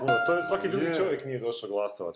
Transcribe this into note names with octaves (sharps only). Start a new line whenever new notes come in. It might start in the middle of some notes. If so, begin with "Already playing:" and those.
F5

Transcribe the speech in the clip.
puno, to je svaki drugi Je. čovjek nije došao glasovat.